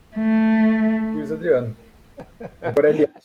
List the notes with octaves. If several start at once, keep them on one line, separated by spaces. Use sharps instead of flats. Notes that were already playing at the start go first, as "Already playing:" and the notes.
A3